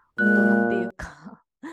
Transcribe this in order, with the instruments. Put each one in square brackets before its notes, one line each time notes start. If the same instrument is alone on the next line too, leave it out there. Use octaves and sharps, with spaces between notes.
[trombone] A#2 [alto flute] G#3 [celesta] F#6